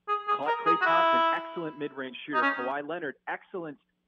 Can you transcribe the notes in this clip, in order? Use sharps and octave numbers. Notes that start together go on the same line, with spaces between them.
G#4
G#4
A#4
G#4
F#4
E4
D#4
C#4